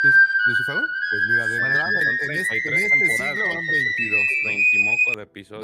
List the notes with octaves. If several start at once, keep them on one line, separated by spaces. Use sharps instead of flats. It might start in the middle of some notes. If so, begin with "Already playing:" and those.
Already playing: G6
F#6
G6
G#6
G6
G#6
G6
G#6
A6
G#6
A6
A#6
A#6
B6
C7
B6
A#6
A#6
B6
E7
D#7
D7
D#7